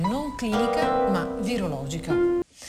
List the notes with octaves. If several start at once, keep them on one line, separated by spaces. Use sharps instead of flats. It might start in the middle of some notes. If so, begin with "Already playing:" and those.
B5
G3 A#3 B3
C4 B4 E5
F4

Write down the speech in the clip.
non clinica ma virologica.